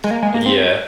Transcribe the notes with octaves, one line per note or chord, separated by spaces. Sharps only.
G#3
A#3
G#3
A#3
C4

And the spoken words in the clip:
Yeah.